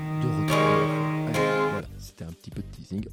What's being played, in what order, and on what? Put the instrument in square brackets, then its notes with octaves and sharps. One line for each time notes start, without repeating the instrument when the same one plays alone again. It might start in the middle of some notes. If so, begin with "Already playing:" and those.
Already playing: [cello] D#3
[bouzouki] A#2 G#3 C#4 G4
G#3 C4 F4